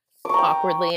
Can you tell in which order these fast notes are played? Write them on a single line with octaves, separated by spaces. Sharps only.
D6 C#6 A#5 G5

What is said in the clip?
awkwardly.